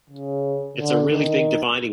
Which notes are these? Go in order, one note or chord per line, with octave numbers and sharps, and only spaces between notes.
C#3
D3
D#3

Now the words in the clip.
It's a really big dividing